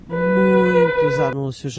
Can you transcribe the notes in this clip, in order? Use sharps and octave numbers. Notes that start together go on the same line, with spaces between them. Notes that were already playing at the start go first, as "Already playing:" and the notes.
B4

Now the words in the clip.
muitos anúncios